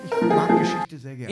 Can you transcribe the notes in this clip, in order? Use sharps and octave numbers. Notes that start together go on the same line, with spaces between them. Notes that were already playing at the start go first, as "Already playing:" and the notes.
Already playing: C4
A#4
F3
G#4
F3 G#4